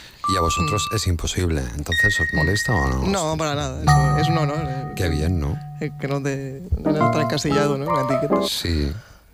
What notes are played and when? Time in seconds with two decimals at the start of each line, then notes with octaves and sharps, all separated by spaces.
0.24 D6
0.57 E7
1.92 A#6
3.87 D3 F#5 D#6 A#6
6.86 G3 D4 D#4 D#5
7.01 A#2 E5 F5 C6
7.49 E3 G#3 G#4 E6
7.87 D5 A#5 C6 D6
8.10 D#5 E5
8.30 G3 C4 E4 G#4 D5 C6